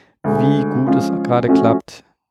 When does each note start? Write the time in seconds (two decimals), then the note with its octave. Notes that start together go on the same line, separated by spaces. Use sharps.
0.24 D2 D3 G#3
0.87 F3 G#3 C#4 F4 G#4
1.47 F3 A3 C#4 F#4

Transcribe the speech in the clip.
wie gut es gerade klappt,